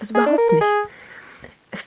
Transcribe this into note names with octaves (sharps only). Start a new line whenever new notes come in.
G#4
D4
A#4
A#4
G#4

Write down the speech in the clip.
was, überhaupt nicht. Es